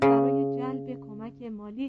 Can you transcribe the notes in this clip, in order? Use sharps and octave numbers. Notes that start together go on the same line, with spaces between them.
C#3